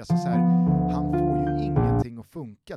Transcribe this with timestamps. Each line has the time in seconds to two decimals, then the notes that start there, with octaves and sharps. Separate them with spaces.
0.10 F3
0.33 B3
0.66 D2
1.13 F4
1.47 G6
1.76 A#1